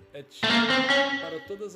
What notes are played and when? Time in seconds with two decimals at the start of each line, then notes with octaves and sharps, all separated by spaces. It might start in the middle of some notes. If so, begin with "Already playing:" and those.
0.44 A3
0.50 A#3
0.70 C4
0.90 C#4